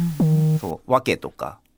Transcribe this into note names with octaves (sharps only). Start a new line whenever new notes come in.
D#3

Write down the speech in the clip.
そうわけとか